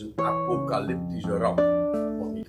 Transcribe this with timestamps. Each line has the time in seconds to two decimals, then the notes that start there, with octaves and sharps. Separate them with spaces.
0.18 E3 C#5
0.53 C#3
0.88 F2
1.24 F2
1.58 D4 D5
1.94 A3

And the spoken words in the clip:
een apocalyptische ramp. Wat niet